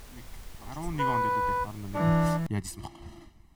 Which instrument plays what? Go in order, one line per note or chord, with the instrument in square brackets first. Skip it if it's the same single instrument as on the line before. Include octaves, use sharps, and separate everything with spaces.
[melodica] B4
[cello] E3 [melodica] D4